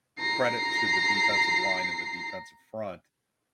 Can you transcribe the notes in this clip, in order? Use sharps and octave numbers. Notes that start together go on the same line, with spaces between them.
A#5 C7